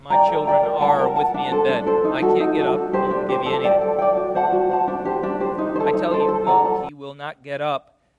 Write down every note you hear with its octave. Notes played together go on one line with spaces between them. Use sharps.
D5 G5 A#5
A4
D5 G5 A#5
A#4
F#5 A5
A#4
F#5 A5
D4
A4 C5
D4
A4 C5
D#4
F#4 A4
D#4
F#4 A4
D4
G4 C5
D4
G4 C5
A4
D5 G5
A4
D5 G5
F#4
C5 F#5 A5
F#4
C5 F#5 A5
D4
G4 C5
D4
G4 C5
D#4
C5
A4
D#4
A4 C5
A4
D5 F#5 A#5
A4